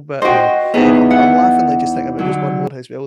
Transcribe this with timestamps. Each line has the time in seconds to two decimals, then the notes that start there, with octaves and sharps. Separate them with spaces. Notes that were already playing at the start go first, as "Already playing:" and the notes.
0.22 F#4 C5 D#5 G5
0.74 E2 B3 D#4 G#4 E5
1.11 F#5
2.19 D3 F#3